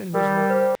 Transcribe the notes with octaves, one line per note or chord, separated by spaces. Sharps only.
G3 A#4
C5